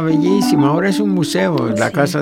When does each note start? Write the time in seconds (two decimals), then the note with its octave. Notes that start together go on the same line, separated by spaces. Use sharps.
0.10 A3 D4
0.26 B3 F#5
0.42 D4 F#5
0.58 A5
0.75 B4
0.90 D4
1.06 D4
1.23 E4
1.38 A5
1.54 E4
1.70 D5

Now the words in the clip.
bellísima, ahora es un museo, la casa